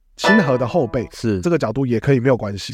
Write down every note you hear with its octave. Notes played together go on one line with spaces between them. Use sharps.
E3 B4 D5 E5 A5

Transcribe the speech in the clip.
亲和的后辈，是这个角度也可以没有关系。